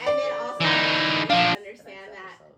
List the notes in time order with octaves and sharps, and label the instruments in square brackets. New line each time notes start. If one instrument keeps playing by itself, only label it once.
[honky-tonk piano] D5
[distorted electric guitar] E3 D#4
[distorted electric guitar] F3 D4 [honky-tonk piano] F5